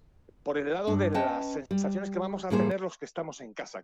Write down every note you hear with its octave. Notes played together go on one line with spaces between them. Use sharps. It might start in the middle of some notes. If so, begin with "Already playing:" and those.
G2 D4
C#4 B4 D#5 G5 A5
G3
A2 G3 A#3 G#4 A#4 C5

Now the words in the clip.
por el lado de las sensaciones que vamos a tener los que estamos en casa,